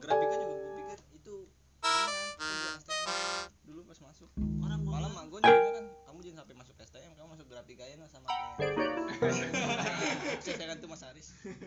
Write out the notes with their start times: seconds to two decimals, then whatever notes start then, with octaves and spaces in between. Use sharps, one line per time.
0.10 G4 A4 D5 G#5
1.84 E4 A#4 E6
2.07 D5
2.40 D#3
2.90 D#5
3.06 F3 G3
4.37 C#2 D#3
5.44 A#4 G5 G#5
8.28 F#5 G5 A#5 B5 E6
8.58 G1 D3 G#4 C5 D5 D7
8.76 A#3 D#4 F#4 G4 C#5 D5
8.97 E4
9.22 F#2 C3 E3 B3 A#4